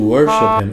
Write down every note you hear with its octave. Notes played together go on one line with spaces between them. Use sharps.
A3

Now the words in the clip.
worship Him.